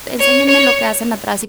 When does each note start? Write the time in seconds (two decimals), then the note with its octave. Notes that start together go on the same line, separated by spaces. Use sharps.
0.20 C#5
0.48 C#5